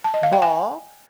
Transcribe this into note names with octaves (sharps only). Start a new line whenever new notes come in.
A5
D#5
F5
G5
G#5